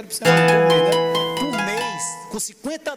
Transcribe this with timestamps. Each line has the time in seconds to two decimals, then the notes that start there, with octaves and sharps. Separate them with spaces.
0.25 E3 B3 E4 F5
0.37 A5
0.48 G#5
0.70 C6
0.92 B5
1.15 C6
1.37 B5
1.53 F5
1.58 G#5
1.77 A5 B5